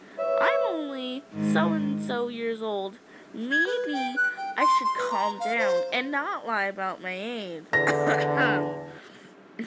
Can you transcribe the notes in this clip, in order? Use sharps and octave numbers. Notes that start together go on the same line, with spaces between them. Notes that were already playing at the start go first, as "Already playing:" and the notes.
B4 C#5 E5
G#2 D#3
G#6
B4
G5
F#6
G5
C6
C6
B4
A#5
F5
C5
E2 D3 A#6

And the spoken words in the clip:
I'm only so and so years old. Maybe I should calm down and not lie about my age.